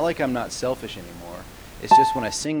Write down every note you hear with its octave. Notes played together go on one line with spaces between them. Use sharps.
A5